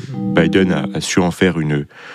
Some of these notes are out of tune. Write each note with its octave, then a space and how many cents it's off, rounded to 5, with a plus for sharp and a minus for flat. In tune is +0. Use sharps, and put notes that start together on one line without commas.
G3 +0 D#4 +0 B4 -25